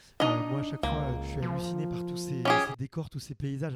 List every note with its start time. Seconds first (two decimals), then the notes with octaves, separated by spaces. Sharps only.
0.20 D4 D#4 D#5
0.83 C#2 A#3
1.43 F3
2.45 C#4 G4 G#4